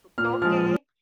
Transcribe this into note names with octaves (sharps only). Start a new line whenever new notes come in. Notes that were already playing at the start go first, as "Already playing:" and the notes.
A#2 F6
F3 G#3 F6